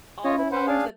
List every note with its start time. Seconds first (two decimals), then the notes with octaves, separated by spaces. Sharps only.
0.24 C#4 F4 C#5 D#5
0.37 E4
0.52 B4 C5 F#5
0.67 D4 G#4 F5